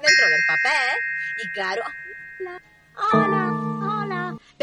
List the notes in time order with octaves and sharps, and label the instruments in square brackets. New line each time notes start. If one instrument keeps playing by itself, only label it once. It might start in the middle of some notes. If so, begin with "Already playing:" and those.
[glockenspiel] G6 G#6 A#6 C7 D#7 E7
[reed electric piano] D#3 A3 A#4 A5 D6 A6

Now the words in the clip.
dentro del papel, y claro, hola, hola, hola.